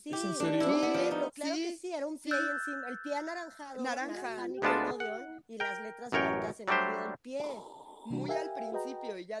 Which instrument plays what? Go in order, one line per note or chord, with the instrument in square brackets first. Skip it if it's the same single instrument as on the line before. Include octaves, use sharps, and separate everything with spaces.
[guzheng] G4
D4
E4
B3
F3
D#4
[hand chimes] E6 F#6 G6 A6
[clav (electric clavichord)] D2 G#3 B3 D4 F4 A5
F#5
A#4 G5
A1 F#2 A#4 C#5 G5
F#3 G3 A3 D4 G4 C5
[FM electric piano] C3 E3 G3 D4 F#4
G4 A#4 E5 F5 G5 G#5
F#4 G#4 B4 D#5 G5 A#5